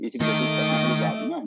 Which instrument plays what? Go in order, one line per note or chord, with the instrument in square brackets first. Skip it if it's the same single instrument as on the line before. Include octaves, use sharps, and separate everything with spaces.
[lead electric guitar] D#3 [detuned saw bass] A3 [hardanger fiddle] D#5 D6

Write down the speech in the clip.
esse videoclipe está finalizado. Não,